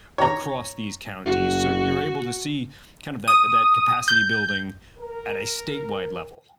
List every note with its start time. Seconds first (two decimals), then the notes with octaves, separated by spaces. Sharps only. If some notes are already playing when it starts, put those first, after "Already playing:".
0.18 C#5 A#5
1.26 F#1 F#4
3.28 D#6
4.08 G6
4.99 A#4